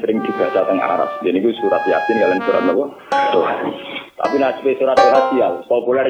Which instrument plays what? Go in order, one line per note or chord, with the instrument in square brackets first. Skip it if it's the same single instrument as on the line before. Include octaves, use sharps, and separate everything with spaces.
[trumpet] G4
D5
G#5
A#3
[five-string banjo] C#4
E4
G4 C#5 D5 G5
C4 A#4